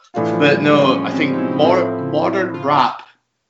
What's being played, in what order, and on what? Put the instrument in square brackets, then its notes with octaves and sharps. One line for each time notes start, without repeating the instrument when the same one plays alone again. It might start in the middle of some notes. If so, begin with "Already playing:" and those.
[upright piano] A2 E3 A3 D4 F4
[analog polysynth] F3
G3
G#3
C#4
C4
D#4
E4
[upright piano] A2 F3 A3 C4
[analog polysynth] F4